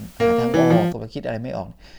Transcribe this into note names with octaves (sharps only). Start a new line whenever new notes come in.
A#3
E3
F3